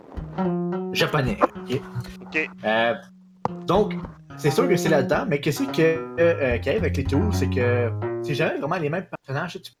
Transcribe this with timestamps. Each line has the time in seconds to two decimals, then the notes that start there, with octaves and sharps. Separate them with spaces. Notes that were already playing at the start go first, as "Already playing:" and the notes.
0.17 D#3
0.38 F#3
0.44 F3
0.72 F#3
1.00 G#3
1.27 G#3
1.55 F#3
3.48 F3
3.75 F3
4.03 D#3
4.30 C#3
4.46 D#3
4.58 F3
4.85 F#3
5.13 F#3
5.40 A#2
5.56 B2
5.68 C#3
5.95 B2
6.17 A#2
6.23 G#2
6.50 F2
6.78 F2
7.05 F2
7.13 F#2
7.21 F2
7.33 F#2
7.61 G#2
8.02 A#2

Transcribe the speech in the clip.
japonais. ok? Donc, c'est sûr que c'est là-dedans, mais qu'est-ce que, euh, qui arrive avec les Toho, c'est que c'est jamais vraiment les mêmes personnages.